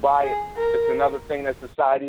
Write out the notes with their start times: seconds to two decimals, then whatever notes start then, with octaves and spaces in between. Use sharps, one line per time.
0.23 G#4
0.57 A#4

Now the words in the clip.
buy it. It's another thing that society